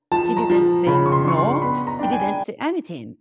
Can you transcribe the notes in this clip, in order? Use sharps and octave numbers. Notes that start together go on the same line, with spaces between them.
F3 A5
A#5
F3
C#3 B5
C#6
C6
D4 C#6
C6
B3 B5
A#5
D4 G5
G#5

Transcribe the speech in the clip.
he didn't say no, he didn't say anything.